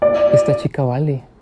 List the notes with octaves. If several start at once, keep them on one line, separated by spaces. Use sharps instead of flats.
D5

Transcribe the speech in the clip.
esta chica vale.